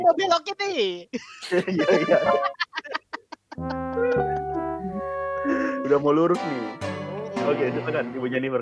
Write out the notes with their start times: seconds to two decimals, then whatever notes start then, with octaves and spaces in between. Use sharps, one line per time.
1.81 D5
2.24 C#5 F5 C6
3.58 E2 C4
4.16 D2 G4 F#5
4.54 E4
4.92 C#5
6.34 G#3 B3 C4 E4 A#4 D5
6.81 G2 D3 F#3 B4 C#5 D5
7.36 B2 A#3 C4 F4 G4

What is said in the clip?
gitu? mau belok ini? Iya, iya. Udah mau lurus nih. Oke, silakan Ibu Jennifer.